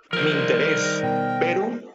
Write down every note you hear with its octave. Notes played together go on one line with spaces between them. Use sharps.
D#3 F3 G3 A#4 C5
B2 G5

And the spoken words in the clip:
mi interés, pero